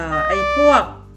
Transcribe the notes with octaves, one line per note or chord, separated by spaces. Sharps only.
D#5
D5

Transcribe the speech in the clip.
ไอ้พวก